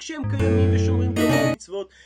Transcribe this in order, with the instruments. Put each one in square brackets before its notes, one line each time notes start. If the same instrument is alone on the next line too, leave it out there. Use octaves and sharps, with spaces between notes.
[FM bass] G#2
[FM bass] F#2 [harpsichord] A2
[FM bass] A#3 [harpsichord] D#4 F#4 E5
[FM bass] C3 [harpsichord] C#4 D4 D#5